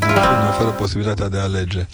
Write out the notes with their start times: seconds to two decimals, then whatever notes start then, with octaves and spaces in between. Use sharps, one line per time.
0.02 E4
0.09 F4
0.16 G3
0.23 C4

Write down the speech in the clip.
ne, of- ne oferă posibilitatea de a alege.